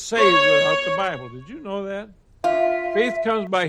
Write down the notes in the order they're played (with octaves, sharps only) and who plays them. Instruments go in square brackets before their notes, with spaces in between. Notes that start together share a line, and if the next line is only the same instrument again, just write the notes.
[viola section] C#5
[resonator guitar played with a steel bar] F4 [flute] E5